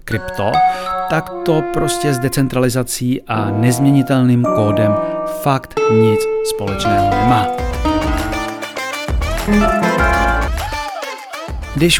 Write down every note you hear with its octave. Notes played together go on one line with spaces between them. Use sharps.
F#3 C#5 F#6
F#5 D#6
E6
F4
B2 E3 A#3 E4 F5
E3 F#3 D4 D#4 D#5 D6
A4
G3
F4
B3
D#4
A2
G#3 A5
F#3 F4 E5
F3 A3 C4 B4 A5
C#4 F4 G5 C6 F6 G6
D4